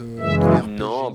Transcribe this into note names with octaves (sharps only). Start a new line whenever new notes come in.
F#2 C#3 E3 G#3 E5